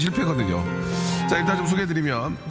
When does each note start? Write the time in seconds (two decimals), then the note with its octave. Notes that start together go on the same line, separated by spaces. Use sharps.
0.11 C3 C5
0.39 F3
0.65 C3 A#4
0.92 F3
1.11 A#5
1.19 C3 G#5
1.46 F3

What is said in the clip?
실패거든요. 자, 일단 좀 소개해드리면